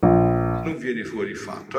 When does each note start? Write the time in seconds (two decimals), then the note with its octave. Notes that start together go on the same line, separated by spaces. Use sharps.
0.03 A#1